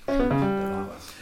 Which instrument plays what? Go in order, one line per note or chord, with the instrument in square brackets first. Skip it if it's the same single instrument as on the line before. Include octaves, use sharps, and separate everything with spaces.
[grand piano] C#4
B3
C#3
G3